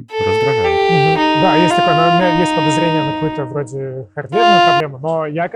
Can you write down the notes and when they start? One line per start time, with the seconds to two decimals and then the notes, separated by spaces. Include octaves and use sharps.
0.12 A4
0.65 G4
1.18 D#4
1.70 F4
2.23 D#4
4.35 F4